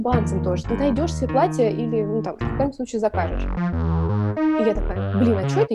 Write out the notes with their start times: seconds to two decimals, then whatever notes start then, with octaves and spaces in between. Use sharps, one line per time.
0.12 E2 D#3 F3 A#3
0.64 G1 G2
0.96 D#2
1.29 D#3
2.41 F#1 D2 A#2
3.14 F2
3.32 F#1
3.57 F3
3.73 E2
4.09 G#2
4.37 D#4
4.75 D#1
4.96 G2
5.25 F#2
5.43 C#3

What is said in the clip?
Бансен тоже. Ты найдешь себе платье или, ну, там, в каком случае закажешь. И я такая, блин, а что это